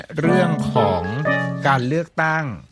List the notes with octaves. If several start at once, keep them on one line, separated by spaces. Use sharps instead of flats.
C#3 G#3 A3 B3 D5
G#4 A4
G#6
C3 F3 C#4 D5 D#5 A6